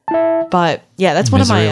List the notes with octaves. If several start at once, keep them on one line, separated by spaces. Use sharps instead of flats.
E4 E5 A5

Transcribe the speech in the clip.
But yeah, that's one misery of my.